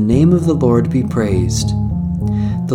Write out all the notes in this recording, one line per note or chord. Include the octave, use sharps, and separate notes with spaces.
F2 D3 E3
E3
F3
E3
G#3
F3
G#2 G#3
D2 A2 D3 A3
G#2 G#3
F2 F3
G#2 G#3
B2 F3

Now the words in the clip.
name of the Lord be praised. The